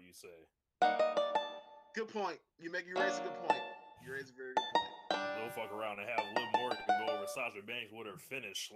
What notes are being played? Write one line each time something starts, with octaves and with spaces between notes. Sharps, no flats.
G3 A#3 D#4 F#5
D#5
D5
A5
F#3 A#3 D4
A5
A5
A#5
G3 D4 G5
A5
A#5
A5
G5
F#5
D5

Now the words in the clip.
You say. Good point. You make you raise a good point. You raise a very good point. They'll fuck around and have Liv Morgan go over Sasha Banks with her finish.